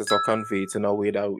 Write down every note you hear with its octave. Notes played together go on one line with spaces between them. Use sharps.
E6 G#6